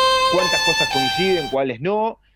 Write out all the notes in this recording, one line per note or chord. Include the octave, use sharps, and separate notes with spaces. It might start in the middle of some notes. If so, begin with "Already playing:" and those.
Already playing: C5
A5
G5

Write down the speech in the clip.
cuántas cosas coinciden, cuáles no,